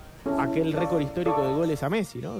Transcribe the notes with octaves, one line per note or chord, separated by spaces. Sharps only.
C#4 E4 A4
A4 D5 F5 C#6
A4 D5 F5 C#6